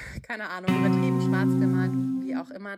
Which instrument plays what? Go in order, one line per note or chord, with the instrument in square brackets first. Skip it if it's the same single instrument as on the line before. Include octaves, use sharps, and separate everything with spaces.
[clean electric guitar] C3 F#3 [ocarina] C4